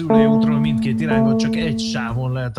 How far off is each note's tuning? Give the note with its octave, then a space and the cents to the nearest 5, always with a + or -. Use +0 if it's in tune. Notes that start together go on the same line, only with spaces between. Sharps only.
A3 +20
A3 +30